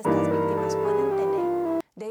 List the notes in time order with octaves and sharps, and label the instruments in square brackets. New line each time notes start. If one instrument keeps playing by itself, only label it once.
[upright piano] G2 E3 G3 A#3 D#4 [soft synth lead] D5
[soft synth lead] A#4
A4
G#4
G4
F4
E4